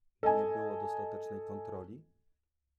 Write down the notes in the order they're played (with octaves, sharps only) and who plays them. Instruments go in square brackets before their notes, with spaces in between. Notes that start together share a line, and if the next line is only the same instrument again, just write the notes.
[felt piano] A4 D#5 G#5